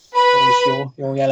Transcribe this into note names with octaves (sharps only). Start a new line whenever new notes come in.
B4 B5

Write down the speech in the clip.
az is jó, jó